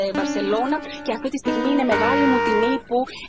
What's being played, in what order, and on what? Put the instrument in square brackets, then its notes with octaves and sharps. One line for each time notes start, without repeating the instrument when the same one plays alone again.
[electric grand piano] C#4 D4
[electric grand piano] B3 D#4 [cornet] B4
[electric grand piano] G2 F#6 C#7 [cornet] A#4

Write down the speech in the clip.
Μπαρσελώνα και αυτή τη στιγμή είναι μεγάλη μου τιμή που